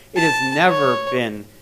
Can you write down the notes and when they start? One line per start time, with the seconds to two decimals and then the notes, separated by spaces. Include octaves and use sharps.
0.17 A5
0.68 C#5